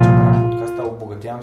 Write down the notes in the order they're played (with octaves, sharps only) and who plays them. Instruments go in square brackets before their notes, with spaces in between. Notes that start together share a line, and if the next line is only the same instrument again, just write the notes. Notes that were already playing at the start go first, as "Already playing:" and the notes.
Already playing: [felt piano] C2 A#2 F3 F4